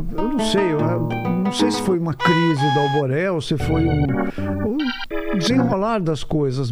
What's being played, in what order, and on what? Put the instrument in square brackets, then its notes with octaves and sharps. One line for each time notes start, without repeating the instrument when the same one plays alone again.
[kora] D#4
A3
D#4
A#2
G5
B3
B3
G#2
B3
[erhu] B4
G#5
[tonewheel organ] D#2 B2 D3 F#5
G3 A#3 C#4 F#4
F#2 G3 D4
G5 A#5 B5 F6 G6
E4 G#4 D5
B2 F3 B3 C#4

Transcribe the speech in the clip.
Eu não sei, eu não sei se foi uma crise da Alboré ou se foi um, um desenrolar das coisas.